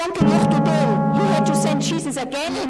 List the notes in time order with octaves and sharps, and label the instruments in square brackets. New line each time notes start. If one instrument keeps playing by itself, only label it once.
[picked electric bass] D#3 F3 A3 [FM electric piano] G#3 [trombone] C#4